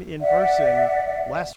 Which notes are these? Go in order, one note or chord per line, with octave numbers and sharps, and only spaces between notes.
D5 E5 F#5